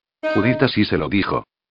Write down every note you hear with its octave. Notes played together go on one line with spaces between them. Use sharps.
D#4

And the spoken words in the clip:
Judith así se lo dijo.